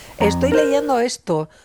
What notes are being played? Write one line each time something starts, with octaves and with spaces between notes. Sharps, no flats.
F2 A#5
A#4 C5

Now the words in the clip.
estoy leyendo esto